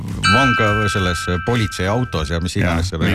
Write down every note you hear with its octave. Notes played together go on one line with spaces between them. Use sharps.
E6 F6 G6 D7 E7 F#7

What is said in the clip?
vanga selles politseiautos ja mis iganes seal oli.